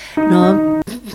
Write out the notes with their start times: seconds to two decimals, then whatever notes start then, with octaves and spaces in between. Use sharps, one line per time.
0.17 D#4
0.42 D#4